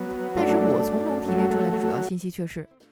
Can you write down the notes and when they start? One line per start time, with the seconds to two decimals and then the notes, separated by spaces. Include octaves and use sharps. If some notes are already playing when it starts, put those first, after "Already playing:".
Already playing: F#3 B3
0.36 F#2 A3 D4
0.83 F#2
1.28 F#3 A3
1.50 A3
1.72 F#3 A3